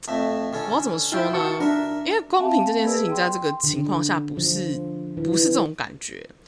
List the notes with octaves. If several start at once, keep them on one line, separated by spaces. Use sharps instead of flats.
F2 A3 E5
D3 C#4 A4
E4 F4 E5 G5
F#4 A5 C#6
D4 A#4 E5
B3 C4 E5 F5 G#5 A5
B3 G#4 B4 D5 E6
G5 C6
D3
F3
E3